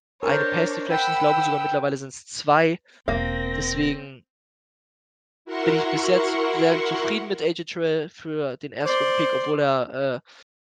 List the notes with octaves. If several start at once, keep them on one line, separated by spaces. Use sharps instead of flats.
D4 A#4 C5 C#5
F#5 G5 B5 E6
E1 A#3 C4 F5 A#6
E4 F#4 A#4 F#5 C6 C#6
C5 D5 C6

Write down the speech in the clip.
eine Pass Deflection. Ich glaube sogar mittlerweile sind's 2. Deswegen bin ich bis jetzt sehr zufrieden mit AJ Terrell für den Erstrunden-Pick, obwohl er, äh,